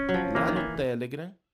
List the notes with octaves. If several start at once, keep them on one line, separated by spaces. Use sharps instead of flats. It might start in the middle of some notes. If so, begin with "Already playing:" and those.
Already playing: C#4
F#3
F3
E3 A#3
D#3
E3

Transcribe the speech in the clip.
lá no Telegram